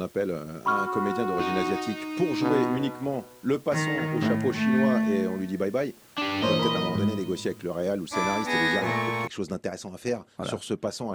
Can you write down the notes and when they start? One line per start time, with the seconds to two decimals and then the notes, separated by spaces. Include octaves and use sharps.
0.66 F#4 B5 C#6 F6
1.40 D#4
2.42 B2
3.72 D#3
4.21 A2
4.53 A3
6.18 D4 G4
6.42 A#2 E3 A#4 C5 C#5 D#5
6.59 A#4 B5
6.95 G#2
8.11 D4 E4 D6
8.44 B3 G#4 A#6
8.83 A#2 A3 C#6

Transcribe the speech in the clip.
appelle euh, un comédien d'origine asiatique pour jouer uniquement le passant au Ouais. chapeau chinois et on lui dit bye bye, on peut peut-être à un moment donné négocier avec le réal ou le scénariste et lui dire il y a peut-être quelque chose d'intéressant à faire sur ce passant à